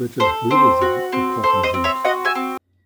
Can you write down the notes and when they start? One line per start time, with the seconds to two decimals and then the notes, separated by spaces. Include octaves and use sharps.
0.20 A4 C5
0.51 C4 C5
0.82 F#4
1.12 C4
1.44 A4 C5
1.63 C5 D#5
1.74 C4
1.84 C#5 E5
2.04 F#4 D#5 F#5
2.25 E5 G#5
2.35 C4